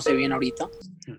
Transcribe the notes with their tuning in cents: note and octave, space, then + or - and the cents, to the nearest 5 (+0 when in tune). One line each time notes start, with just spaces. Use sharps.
A#4 -15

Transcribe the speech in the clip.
sé bien ahorita,